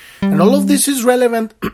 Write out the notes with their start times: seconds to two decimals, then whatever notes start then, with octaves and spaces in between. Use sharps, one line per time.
0.22 G3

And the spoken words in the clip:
And all of this is relevant